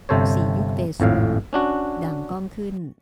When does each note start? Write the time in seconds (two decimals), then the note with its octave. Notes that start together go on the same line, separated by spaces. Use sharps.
0.09 G1 C3 A4 C5 C#5
1.00 G#1 F2 A2 F5
1.53 C#4 D4 F#4